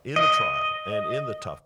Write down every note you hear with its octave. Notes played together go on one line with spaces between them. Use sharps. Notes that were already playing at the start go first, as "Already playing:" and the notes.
D#5